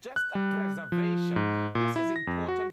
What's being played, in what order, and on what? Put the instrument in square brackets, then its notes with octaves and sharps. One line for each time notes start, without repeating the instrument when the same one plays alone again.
[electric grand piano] F#6
G3
F3
G#2
A#2
E4
A#6
F2
F#4